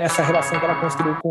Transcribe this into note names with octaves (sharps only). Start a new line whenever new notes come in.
E3
C#5
C#3
C#3 C#5
E3 C#5
C#3
C#3
E3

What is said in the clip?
essa relação que ela construiu com